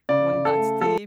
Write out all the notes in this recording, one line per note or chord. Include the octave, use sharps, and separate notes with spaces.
C#3 D5
C#3
A4
A3
F3 A4